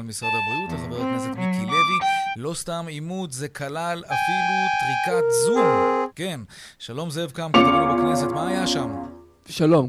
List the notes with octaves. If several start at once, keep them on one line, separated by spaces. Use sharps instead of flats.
A5
E2
C4
F#3
D6
G5
G5 G#5
A#4
C4 G#4
E2 C#4 F4 D6 C#7 F7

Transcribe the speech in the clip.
משרד הבריאות, לחבר הכנסת מיקי לוי. לא סתם עימות, זה כלל אפילו טריקת זום. כן, שלום זאב קם, כתבנו בכנסת, מה היה שם? שלום.